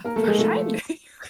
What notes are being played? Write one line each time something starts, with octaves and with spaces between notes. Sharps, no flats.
A#3 A#4
A3 A4
A#3
G#3 G#4
F3 A3 A4